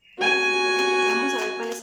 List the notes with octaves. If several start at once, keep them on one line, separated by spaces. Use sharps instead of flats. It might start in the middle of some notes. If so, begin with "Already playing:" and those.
F#4 G#5